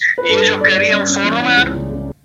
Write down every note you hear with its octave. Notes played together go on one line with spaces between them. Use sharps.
B4
G2 A4
G2
G2 D5
G2
C#4
C#4
E3
C#4
C#2
C#3
C#3